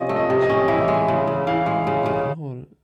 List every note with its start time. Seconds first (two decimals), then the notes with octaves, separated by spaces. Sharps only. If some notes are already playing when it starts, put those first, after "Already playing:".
Already playing: C3 F3 C#4 D5 D#5
0.09 A3
0.16 D#5
0.30 C3
0.42 D#5
0.50 C#4
0.68 E3 E5
0.88 G#3
1.08 C#3
1.27 C#3
1.47 E3 F5
1.66 G#3
1.87 C#3
2.06 C#3